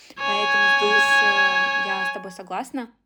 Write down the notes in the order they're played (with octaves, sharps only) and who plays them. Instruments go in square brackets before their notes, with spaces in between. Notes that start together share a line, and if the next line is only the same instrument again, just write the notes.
[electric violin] C#5 G#5